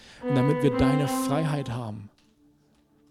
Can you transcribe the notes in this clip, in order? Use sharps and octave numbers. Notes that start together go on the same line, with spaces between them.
B3
C4